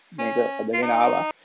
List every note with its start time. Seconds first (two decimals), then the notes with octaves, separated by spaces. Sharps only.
0.19 C#4
0.73 F4
0.82 D#4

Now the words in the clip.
මේක අදගෙන ආවා.